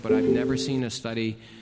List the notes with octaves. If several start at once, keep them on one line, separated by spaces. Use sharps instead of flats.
C4 A4
G4